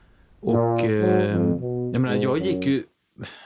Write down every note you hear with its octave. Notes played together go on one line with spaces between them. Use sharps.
A#2
F#3
F2
B2
G#2
F#2